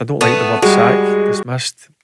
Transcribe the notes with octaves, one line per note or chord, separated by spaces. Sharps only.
A3 B3
G3 G#3 F#4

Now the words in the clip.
I don't like the word sack. Dismissed